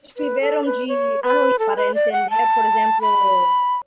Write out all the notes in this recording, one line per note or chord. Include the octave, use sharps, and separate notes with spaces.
B4
A4
B4
C#5
B4
A4
B4
D5
F#5
A5
B5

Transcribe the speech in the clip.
tiveram de analisar para entender, por exemplo,